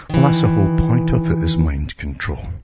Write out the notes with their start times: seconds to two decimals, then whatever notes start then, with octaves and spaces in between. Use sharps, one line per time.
0.10 D#3 E3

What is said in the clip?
Well, that's the whole point of it is mind control.